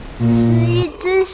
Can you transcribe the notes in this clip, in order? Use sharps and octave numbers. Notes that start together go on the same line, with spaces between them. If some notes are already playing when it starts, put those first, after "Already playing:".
A#2